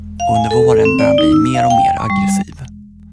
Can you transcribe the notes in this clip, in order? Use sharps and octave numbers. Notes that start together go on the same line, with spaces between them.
F5
G#5
A4
C4
D5
D#4
E6
F5
G5
C#6
G3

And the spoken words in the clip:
och under våren börjar han bli mer och mer aggressiv.